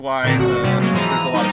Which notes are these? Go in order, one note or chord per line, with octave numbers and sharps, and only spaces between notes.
A#2 D3 D#3 C4
G1 F#4
G#2 C3 G3
C#3 F#3 G#3 A#3
G#2 E3 F3 A#5 D#7
F3 G3 D#4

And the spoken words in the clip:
why uh, there's a lot of